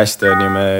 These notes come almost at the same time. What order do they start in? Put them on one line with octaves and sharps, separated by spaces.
F#6 A#6 D#6 G5